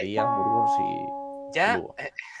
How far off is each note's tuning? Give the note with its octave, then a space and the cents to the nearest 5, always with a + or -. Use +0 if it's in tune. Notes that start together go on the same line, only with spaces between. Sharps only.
C#4 +10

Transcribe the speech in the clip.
Almería, Burgos y Ya, Lugo. eh,